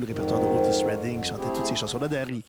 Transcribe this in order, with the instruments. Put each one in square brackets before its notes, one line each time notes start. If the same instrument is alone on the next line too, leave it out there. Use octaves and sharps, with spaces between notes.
[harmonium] F2 G#2 D#3
F2 D3
A3 C4 E4 G4 G#4
D3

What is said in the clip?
le répertoire de Otis Redding, chantait toutes ces chansons-là d'Harry.